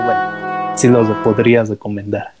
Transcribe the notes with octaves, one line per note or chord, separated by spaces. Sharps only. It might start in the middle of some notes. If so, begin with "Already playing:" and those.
Already playing: G#2 E3 F#4
F#4
E4